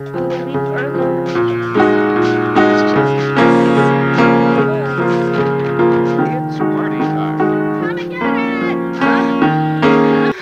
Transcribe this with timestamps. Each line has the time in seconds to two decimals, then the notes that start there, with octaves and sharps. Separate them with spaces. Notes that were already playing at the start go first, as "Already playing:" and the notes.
Already playing: C#3
0.14 F3 C4
0.54 C#3
0.94 F3 C4
1.35 A#2
1.75 G#3 D#4 F#4
2.16 A#2
2.55 G#3 D#4 F#4
2.96 C#3
3.37 F3 A#3 C#4
3.77 C#3
4.18 F3 A#3 C#4
4.58 C#3
4.98 F3 A#3 F4
5.38 C#3
5.79 F3 A#3 F4
6.19 D#3
6.59 G#3 D#4 F#4
7.00 D#3
7.40 G#3 D#4 F#4
7.80 F3
8.21 A#3 C#4
8.61 F3
9.01 A#3 C#4
9.42 D#3
9.82 A#3 C#4 G#4